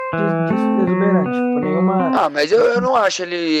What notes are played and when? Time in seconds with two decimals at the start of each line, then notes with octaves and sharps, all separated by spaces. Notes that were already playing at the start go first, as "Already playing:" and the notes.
Already playing: C5
0.13 E3
0.50 A3 C4
0.87 F#3
1.26 B3
1.63 F#3
1.99 C4